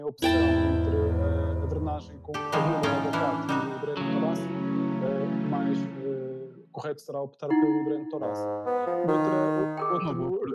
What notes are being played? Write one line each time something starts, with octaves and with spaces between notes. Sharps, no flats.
E2 G#2 E4 G5 A5
G4 A4
D#3 F3 G3 G#3 C4
A2 C#4 D#4 F4 G5
E3 C#4 D4 E4
G3 D#4 F#4
C#3 E3 F#3 A3 C#4
D#4 E4 F#5
G#2
B3
F3
D#3
G#4 A#4 G5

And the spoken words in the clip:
a opção entre uh, a drenagem com agulha ou abocate e o dreno torácico, uh, mais uh, correto será optar pelo dreno torácico. E outra. Outra boa